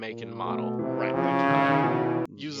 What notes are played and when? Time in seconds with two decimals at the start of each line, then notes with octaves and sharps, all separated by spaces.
0.10 A#2
0.44 B2 A3
0.79 C3 E3
1.14 C#3 F3
1.48 D#3
1.69 D#3
1.83 B2 E3